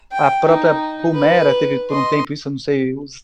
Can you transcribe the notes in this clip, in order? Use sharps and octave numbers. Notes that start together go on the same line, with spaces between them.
G5
D#4
B4
D#5 C6